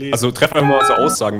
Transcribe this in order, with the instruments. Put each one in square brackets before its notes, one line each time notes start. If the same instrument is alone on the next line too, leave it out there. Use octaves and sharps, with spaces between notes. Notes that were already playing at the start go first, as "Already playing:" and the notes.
[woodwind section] G#4 G5 G#5
[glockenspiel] E6
[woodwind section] F#3 B3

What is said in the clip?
Also treffen wir mal so Aussagen.